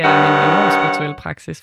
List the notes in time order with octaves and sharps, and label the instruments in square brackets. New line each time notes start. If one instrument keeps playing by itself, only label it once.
[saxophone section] G2 D#3 C#5 F#5